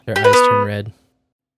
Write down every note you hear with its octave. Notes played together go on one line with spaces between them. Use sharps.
G4
B4
B3